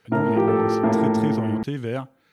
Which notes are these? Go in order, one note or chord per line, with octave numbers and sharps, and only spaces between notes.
A2 A#4
F3 G4
A4
F3
A2 A#3